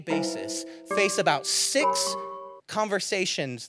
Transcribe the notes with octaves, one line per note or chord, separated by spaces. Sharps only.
E4 B4 C5 E5 F5 G#5
G4 D5 D6
G4 A#4 C#5 G#5 B5
C#6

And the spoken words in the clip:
basis face about six conversations